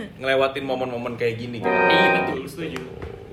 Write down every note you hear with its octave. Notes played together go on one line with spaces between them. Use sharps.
F#2 C3 B3 A#4 D#5 G5